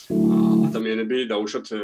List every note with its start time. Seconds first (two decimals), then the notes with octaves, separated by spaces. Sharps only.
0.10 D3 F#3 A3 E4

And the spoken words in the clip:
ადამიანები დაუშვათ